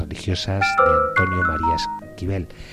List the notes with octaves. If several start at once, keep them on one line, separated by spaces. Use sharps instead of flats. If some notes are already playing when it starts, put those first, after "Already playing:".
G5 F6 A6 D7 E7
B4 C5 D6 E6 F6
C#6 F#6 C7
E6 F#6
A#5